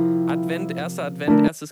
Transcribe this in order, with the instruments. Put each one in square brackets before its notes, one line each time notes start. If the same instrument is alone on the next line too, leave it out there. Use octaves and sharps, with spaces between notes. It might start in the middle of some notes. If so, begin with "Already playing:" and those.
Already playing: [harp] C3 F3 C4 F4 A#4 [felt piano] E4
[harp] D3 A3 E4 A#4 [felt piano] D4